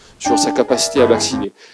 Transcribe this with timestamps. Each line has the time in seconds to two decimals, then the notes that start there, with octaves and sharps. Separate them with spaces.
0.25 D4 G5
0.55 G#4
0.68 A#4 D5 E5 G#5
0.96 G1 G3 B3 D#4 E4 D#6
1.15 G#4
1.30 D#2 C3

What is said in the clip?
sur sa capacité à vacciner.